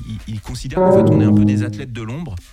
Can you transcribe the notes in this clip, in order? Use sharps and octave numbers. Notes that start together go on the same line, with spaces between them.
F#3
G3
A2
D#3
G#2